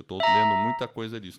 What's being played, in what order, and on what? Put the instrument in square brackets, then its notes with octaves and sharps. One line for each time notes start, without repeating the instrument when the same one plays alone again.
[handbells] E5 A#5